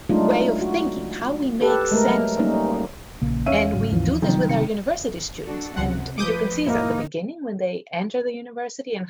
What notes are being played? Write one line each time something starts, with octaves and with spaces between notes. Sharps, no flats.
F#3 G#3 A3 D4 D#4 F4
F#4
G4 A4 B4
G#3 A3 A#4
F#3
G3 A#3 C#4 D#4
A#1 C#3 A#3
E2 C#4 C#5 E5 F5 D#7
G#1 G#2 C#3 F#3
D#2 E3 F3
F#1 C3 D#3 F3 G3
C3 C#7
D4 F#4 A4
C#2 C3 F3 F#5
F3 A3 B4 D6 D#6 G6
G#2 B2 A#3 D#4 E4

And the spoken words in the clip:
way of thinking, how we make sense of the world. And we do this with our university students. And, and you can see it at the beginning when they enter the university and